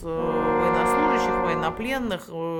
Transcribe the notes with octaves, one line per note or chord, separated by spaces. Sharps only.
F#3 A#3 D4 C5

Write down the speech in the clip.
э, военнослужащих, военнопленных,